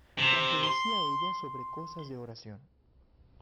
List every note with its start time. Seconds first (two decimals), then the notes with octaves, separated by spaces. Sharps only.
0.18 C3
0.63 C6